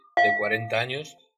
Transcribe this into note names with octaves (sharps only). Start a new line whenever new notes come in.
F5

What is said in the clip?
de 40 años,